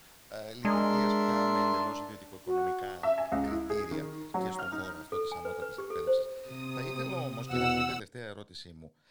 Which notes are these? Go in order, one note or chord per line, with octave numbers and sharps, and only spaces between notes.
G#3 D4 A#4 E5 C6
F#4
E5
G#5
C#2
E4
G#4
D#3
F#3
F6
D#4
A4
G#5
B4
B4
G4
A4
C5
C3 D#6
E2 B2 F#5 E6